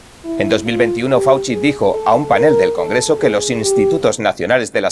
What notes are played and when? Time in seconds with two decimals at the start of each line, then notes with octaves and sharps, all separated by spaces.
0.24 E4
0.66 F4
1.08 G4
1.50 G#4
1.92 A4
2.35 A#4
2.77 A4
3.19 G#4
3.61 G4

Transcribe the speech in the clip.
En 2021 Fauci dijo a un panel del Congreso que los institutos nacionales de la